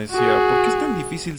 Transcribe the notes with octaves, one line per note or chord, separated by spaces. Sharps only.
F#4 G#4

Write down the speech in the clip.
decía, "¿Por qué es tan difícil